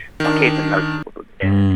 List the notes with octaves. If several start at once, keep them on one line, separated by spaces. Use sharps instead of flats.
D#3 D4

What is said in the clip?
まあ、ケースになるということで、